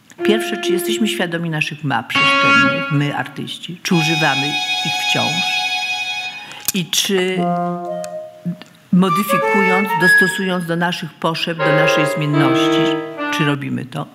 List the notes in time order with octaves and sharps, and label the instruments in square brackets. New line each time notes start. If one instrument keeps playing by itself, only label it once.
[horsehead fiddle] F4
[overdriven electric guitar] C#4
[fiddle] F#5 G#5
[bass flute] F3
D#5
[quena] D6
C#5
A4
A#5
G#6
[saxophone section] E4 G4 G#4 A#4 C5 C#5
D#3 E4
D4